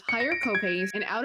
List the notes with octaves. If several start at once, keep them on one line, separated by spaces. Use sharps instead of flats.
C#7
A#6
D7
D7
G#6